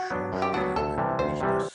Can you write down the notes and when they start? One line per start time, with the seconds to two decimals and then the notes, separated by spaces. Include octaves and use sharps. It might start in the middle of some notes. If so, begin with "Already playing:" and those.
Already playing: F#4
0.10 F#3 B3 D4
0.33 F#2
0.42 G4
0.54 F#3 B3 D4 F#4
0.76 D2 A4
0.98 C3 E3 G3
1.19 D2 C5
1.41 C3 E3 G3